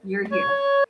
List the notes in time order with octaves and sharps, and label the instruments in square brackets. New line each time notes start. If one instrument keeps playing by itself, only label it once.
[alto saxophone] C#5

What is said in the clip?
You're here.